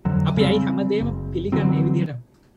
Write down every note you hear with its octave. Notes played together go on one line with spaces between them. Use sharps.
F2 D3 F#3
C#3 G3 C4
F#1
D3 E3 F#3 C4